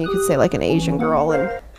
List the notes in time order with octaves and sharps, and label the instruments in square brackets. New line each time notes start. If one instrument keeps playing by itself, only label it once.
[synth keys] G4 D#6 F#6
E3 C#4
A#3 F#5
A#4 C5 F5